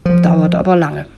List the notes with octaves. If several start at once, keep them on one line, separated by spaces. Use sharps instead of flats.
F3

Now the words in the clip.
dauert aber lange.